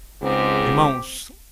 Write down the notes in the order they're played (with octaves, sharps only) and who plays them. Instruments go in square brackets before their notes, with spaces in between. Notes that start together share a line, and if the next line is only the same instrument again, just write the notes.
[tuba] C#2 [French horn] G#2 [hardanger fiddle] C4 [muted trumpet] G4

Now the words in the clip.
Irmãos,